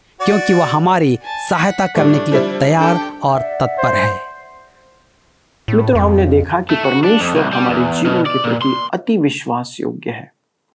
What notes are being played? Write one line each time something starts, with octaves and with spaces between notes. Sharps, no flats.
F#4 D5
G#5 A5
F#5 B6
A2 G3 A3 D4
F3 G3 E4
D4 G4 A4 G5
D5 E5 F#5
C5
A2
F2
A3
F#4
D4
F2
C2
G3
E2
B2
D5
A#2
C6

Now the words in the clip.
क्योंकि वह हमारी सहायता करने के लिए तैयार और तत्पर है। मित्रों, हमने देखा कि परमेश्वर हमारे जीवन के प्रति अति विश्वास योग्य है।